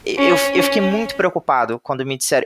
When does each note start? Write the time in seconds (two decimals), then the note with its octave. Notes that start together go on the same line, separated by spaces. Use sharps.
0.17 C#4
0.57 C#4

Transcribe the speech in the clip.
Eu, eu fiquei muito preocupado quando me disseram.